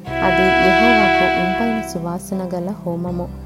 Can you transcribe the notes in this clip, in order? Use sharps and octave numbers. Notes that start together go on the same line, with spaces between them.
E4 F#4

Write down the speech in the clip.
అది యహోవాకు ఇంపైన సువాసన గల హోమము.